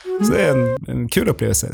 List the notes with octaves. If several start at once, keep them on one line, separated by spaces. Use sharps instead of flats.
F#4
G#4
C5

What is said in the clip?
Så det är en, en, kul upplevelse.